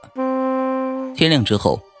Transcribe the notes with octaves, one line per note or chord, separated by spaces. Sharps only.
C4